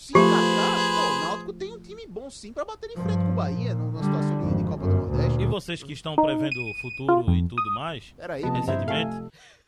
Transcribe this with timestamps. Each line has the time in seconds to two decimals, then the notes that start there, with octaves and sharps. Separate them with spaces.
0.15 F3 A3 G4 G#4 B4 C5
2.95 G2 F3
3.52 A#2
3.99 D3 G3
4.40 G#1 F2
4.79 G1 F#2
5.09 D2 A#2
6.18 D#4
6.52 D#7
7.09 F4
7.28 F2
7.58 D#6
8.43 C3 F3 B3 D#5 A5
8.68 G2 E4 C5 E5 A#5
8.88 A3 A4 F5 G#5